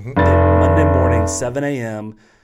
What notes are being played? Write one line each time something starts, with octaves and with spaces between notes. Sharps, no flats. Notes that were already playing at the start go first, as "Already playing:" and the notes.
F1 A6